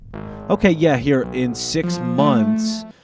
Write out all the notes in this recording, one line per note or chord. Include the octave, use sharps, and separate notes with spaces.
G#1
B1
F3
A3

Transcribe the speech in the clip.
okay, yeah, here in 6 months,